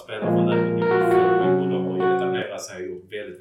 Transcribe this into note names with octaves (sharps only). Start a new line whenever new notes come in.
A#2 F3 G#3 G#4
A#4
A#4
F#4
F4
F#4
C3 F#3 C#4
F#4